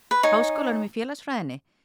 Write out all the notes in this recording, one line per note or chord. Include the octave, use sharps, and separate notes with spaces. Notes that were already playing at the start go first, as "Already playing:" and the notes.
B4
D#4 C#5 G#5